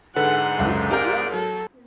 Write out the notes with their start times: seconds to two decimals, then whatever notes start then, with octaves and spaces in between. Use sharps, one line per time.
0.16 G#2 D3 A4 B4 F#5
0.59 C#2 F#2
0.91 G4 A#4 D5 F5 G6
1.34 F#3 A4